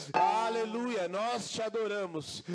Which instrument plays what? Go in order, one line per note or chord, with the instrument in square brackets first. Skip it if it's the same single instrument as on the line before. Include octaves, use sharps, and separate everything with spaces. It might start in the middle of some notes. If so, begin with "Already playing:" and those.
[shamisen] F#3 A5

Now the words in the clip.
Aleluia, nós te adoramos.